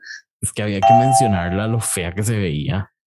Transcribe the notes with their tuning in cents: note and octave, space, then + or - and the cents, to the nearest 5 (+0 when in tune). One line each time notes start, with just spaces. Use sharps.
E5 +45 G5 +0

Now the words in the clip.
Es que había que mencionarla lo fea que se veía